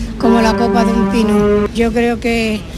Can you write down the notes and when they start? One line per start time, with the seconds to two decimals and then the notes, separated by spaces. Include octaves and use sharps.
0.21 G3
0.70 G3
1.21 G#3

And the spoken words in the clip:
como la copa de un pino. Yo creo que